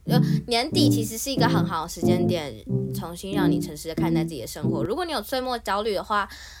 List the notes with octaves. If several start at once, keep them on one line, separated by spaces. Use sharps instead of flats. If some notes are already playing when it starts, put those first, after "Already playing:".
D3 F3 A3
A#2 G3 A#3 D4
A2 E3 G3 C4 E4
A2 E3 A3 C4 F4
C3 G3 C4
F2 E3 G3 D4 F4
E2 E3 A#3 E4
C3 G3 A#3 E4